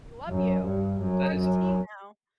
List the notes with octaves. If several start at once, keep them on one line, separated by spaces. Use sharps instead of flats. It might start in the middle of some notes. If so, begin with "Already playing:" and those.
F#2
G2
F#2
F#2